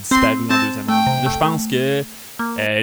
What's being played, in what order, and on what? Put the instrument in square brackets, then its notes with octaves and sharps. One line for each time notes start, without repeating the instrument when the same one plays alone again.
[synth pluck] C4 [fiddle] C6
[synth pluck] C4 [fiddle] A5
[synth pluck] A3 [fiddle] G5
[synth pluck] C3
A3
A3
A#3